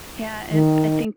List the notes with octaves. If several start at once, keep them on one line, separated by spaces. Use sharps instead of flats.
D#3